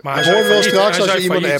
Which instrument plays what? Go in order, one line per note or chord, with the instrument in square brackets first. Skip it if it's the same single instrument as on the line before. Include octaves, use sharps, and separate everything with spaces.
[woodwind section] B4 F5 [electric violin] G#6